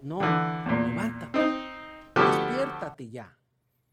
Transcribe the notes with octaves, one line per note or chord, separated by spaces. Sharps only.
D3 E3
E2 A#2
C4 D#4
D3 F3 A3 B3 F#4 G4